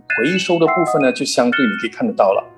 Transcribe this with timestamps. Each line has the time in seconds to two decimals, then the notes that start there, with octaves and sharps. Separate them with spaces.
0.10 F#6 G#6 A6 C7 D#7 E7
0.32 C#7 E7 F#7
0.66 E5 F#5 G5 C6 E6 C7
0.86 D#5 F#5 D#6
1.01 D#7
1.52 F6 F#6 A6 C#7 E7 G7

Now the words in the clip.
回收的部分呢，就相对你可以看得到了，